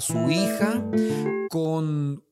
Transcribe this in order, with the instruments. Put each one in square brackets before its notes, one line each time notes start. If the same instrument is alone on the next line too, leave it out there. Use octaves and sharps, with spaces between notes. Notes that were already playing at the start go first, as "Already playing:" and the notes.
[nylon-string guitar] E3
[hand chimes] E5
[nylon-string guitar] E4
[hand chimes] D5
[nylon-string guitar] A3
A3
G2
[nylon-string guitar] A3 [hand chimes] F4
[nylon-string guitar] D3
[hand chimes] G4